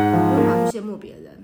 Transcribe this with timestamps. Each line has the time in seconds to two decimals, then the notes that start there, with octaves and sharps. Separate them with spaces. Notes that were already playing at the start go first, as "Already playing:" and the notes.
Already playing: G#2 F#5
0.13 F3
0.38 A#3